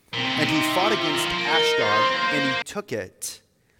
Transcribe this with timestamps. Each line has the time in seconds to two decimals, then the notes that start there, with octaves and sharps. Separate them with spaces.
0.13 A#2 C4
0.24 C3
0.36 A#2
0.46 C3 D#4
0.80 F4
1.14 D#3
1.25 F3
1.36 A#3
1.48 D#4 A#4
1.81 F4 C5
1.92 D#4
2.03 C4
2.15 A#3 C5